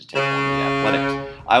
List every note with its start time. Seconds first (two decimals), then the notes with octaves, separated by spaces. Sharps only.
0.15 C#3